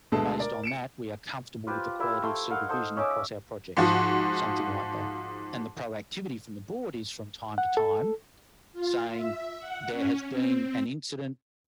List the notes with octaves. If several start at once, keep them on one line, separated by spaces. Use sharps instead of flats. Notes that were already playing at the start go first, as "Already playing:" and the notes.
D2 B2 G#3 A4 A5
A#4 D5
C#7 D7 E7
F4 G4 B4 C5
E4 G4 A#4 E5
A3 C6
A#4 D#5 F5 F#5
D#4 A4 C5 F5
C#4 D#4 E5 D6
G#2 F3 F#4
F#5
A4
F4
E5
F#5
C#4
C4